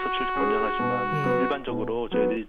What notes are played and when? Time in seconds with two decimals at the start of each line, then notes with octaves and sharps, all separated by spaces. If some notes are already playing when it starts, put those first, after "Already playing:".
Already playing: F#4
0.36 C#4 G#4
0.79 B2
1.24 F#3 B3
1.68 B2
2.11 F#3 B3